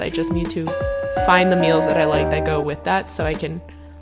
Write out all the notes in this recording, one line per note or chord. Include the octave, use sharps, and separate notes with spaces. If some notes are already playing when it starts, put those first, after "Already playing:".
E4
C#5 D6
F#5
D#4
D#2 G4